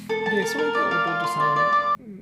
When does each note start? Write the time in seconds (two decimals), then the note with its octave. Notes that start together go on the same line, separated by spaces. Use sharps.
0.09 A4
0.26 A5
0.42 A#4
0.58 A#4
0.75 D5
0.91 F5
1.07 F4
1.24 C6
1.40 D5
1.56 D5
1.73 D6